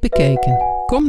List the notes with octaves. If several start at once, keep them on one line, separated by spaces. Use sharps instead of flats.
F#4 B4 E5
F#5
F#5
G#5